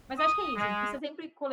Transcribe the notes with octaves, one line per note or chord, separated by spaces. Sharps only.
D#6
G#3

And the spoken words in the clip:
Mas acho que é isso, a gente precisa sempre